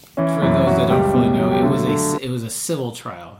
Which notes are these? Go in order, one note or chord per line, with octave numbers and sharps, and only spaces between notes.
E3 C#4
F#2 E3 E4
F#2 F#3 F#4
C#2 G3 G4
B2
F#3
G4
D3 A3 A4
D3